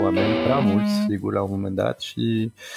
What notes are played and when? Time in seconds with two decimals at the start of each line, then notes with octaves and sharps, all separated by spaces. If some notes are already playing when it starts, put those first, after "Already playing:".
Already playing: E4
0.17 B3 G4 C#5
0.61 G#3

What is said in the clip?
oameni, prea mulți, sigur, la un moment dat și